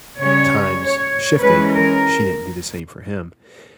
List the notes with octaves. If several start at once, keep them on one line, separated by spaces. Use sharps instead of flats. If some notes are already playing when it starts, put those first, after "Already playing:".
C#3 G3 C#4 C#5
C#5
E3 G#3 C#4 B4
A#4